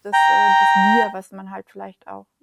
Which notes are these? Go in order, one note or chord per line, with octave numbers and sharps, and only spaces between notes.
G5 A#5